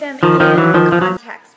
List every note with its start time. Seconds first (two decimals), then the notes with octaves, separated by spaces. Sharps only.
0.23 D#3 F3
0.40 D#3 F3
0.57 E3 F#3
0.74 D#3 F3
0.92 F3
1.01 F#3